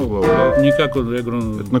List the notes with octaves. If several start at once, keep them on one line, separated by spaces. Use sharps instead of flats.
A2 E3 G3 A#4
C5
D5
D5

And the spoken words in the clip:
возглавляет. Никак он, я говорю, Это на